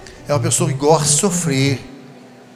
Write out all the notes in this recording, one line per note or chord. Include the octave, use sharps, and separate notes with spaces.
A#2
C3
D3
F3
E3
C3
A#2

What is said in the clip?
é uma pessoa que gosta de sofrer.